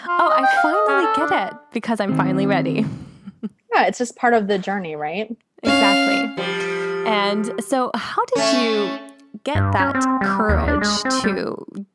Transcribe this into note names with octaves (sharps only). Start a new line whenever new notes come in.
F4
D#5
G5
F5
D#5
C#4
A4
D4
D#3 C4
C#4 F5
F3 G3
A3 C#4
G2
C#4
C4
G3
D#2
D4
G#3
C4
G3